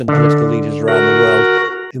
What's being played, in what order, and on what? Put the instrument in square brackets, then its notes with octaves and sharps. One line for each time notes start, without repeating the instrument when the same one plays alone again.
[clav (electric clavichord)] D3
[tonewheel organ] F#4 A#4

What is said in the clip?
and political leaders around the world who